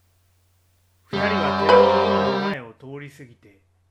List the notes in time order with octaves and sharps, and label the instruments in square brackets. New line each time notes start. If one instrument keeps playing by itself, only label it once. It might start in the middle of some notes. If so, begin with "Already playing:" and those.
[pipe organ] F#2 [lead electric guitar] G3
[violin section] A#3 C5 [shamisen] B4 B5